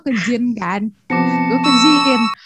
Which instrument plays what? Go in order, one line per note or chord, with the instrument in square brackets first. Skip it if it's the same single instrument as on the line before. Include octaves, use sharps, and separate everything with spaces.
[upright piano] C3 F3 B3 [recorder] A5 [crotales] D6 A#6 C#7
[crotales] C#6 [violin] E6